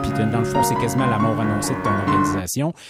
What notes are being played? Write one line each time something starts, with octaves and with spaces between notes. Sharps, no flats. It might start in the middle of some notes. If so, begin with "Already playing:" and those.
Already playing: C#3 F#3 D#6
C#2
F#3
A#3 A#5
C#3 B5
C#2 C6
D3 C#6
G1
F#2
G1 C#6
D3 C6